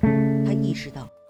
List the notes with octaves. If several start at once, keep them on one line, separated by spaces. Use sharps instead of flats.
C#3 A3